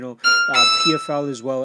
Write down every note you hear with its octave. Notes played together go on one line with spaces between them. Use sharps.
F6
E6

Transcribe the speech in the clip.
know, uh, PFL as well